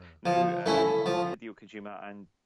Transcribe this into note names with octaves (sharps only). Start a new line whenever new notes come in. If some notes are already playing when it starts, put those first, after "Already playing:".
F3
A3 C#4 E4
F3